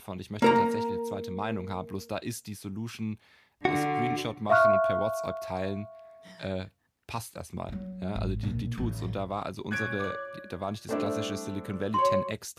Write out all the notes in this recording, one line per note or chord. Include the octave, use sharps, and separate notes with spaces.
A#3 A#4 A#5
D3 F#4
E5 F5 C#6 F6 F#6
F#3 G3
G#1
B1 A#2
A1 D#3
A#2 C#4 F#6 G#6 D7
C#5 D5 D6
G3 A3 C4 D4 E4
F#3 C#5 C6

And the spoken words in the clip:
von, ich möchte tatsächlich eine zweite Meinung haben, bloß da ist die Solution, äh, Screenshot machen und per WhatsApp teilen, äh, passt erstmal. Ja, also die, die tut's. Und da war also unsere, da war nicht das klassische Silicon Valley 10x